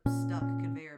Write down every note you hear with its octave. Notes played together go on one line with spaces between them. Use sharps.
A#2 C#4
A#2 C#4